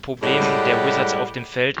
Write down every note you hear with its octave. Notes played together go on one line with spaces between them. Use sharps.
A2 G3 G#3 G4 F#5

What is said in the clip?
Problem der Wizards auf dem Feld